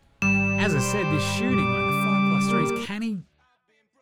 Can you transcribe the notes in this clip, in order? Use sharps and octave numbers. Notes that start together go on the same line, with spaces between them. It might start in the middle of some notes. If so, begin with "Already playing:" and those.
G#1 G3 E7
B1 C5 D5
G#1
A#1 F#2 B2 D6
C#3
A#3 D6